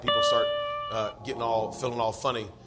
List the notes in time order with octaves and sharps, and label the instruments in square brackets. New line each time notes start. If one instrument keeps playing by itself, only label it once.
[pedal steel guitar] D5